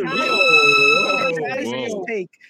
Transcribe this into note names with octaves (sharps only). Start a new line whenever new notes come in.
E6